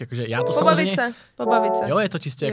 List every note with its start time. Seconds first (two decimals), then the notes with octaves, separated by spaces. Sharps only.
0.37 A3 D4 B4
1.44 F#3 A3 F#4 A4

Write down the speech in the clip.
Jakože já to Pobavit samozřejmě... se, pobavit se. Jo, je to čistě Jo.